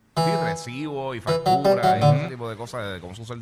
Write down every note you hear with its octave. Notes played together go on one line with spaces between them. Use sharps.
E3
E3
F#3
G3
F#3
D3